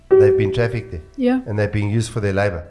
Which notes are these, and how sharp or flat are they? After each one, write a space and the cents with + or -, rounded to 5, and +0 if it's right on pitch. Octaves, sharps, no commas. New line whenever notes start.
G4 -45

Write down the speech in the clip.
they've been trafficked there Yeah. and they're being used for their labor?